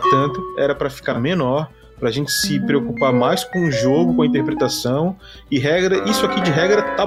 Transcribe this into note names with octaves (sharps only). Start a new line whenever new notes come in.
F#4 C#6 D6
G#6
G3
A#3
C7
B4
F#5
A#6
C#5
B3
B3
D#4
G#5
G2
C4
F#5
C#3
F5
E4
B4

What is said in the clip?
tanto, era para ficar menor, pra gente se preocupar mais com o jogo, com a interpretação e regra, isso aqui de regra tá